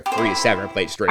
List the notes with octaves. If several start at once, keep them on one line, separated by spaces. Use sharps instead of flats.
G4
C5
E4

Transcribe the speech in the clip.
three to seven are played straight.